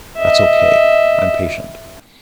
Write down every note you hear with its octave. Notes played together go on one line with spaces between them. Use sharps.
D#5 E5